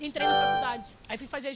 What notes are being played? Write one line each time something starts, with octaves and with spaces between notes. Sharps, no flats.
G2 D3 G3 G5